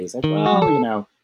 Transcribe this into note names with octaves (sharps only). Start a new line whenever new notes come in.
D#3
F#4
A4